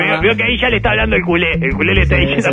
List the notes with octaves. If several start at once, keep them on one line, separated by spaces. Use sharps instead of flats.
G#2
C2
A1
B2
D2
F3
D#2
E3
G2
C#2
C3